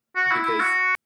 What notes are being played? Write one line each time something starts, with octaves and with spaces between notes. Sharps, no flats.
F#4
E4
E4
F#4